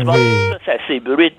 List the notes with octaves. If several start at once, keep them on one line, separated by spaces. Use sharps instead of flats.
A#4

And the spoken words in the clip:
se passe, oui. tout ça, ça s'ébruite.